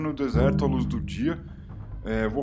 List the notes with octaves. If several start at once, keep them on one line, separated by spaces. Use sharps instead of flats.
D2 D#3 F3 G3